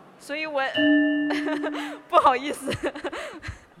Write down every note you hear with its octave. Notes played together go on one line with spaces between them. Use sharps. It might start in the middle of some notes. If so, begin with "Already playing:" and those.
D4 D#5 A6 F7 F#7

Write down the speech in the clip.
所以我不好意思。